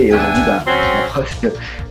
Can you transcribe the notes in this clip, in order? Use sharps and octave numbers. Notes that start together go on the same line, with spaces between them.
B3 D4 E5 G5 G#5
F#3 C4 C#4